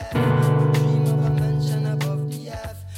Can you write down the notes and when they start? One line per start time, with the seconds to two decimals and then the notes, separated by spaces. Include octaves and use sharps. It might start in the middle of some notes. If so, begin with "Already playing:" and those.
0.15 B2 D3 A#3 B3